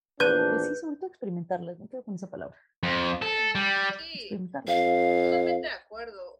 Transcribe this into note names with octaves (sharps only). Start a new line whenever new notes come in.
A#1 E2 D4 B4 G6 D#7
F2
A4
G3
F2 F5